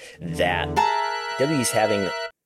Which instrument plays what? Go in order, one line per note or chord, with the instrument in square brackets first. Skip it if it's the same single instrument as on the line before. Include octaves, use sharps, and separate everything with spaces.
[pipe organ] E2 D3
[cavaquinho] G#4 A5 A#5 [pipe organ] A#4 E5 F#6